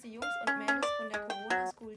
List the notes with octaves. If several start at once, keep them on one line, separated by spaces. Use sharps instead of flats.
F5
C#4
C#4
D5
G#3
G5
F#3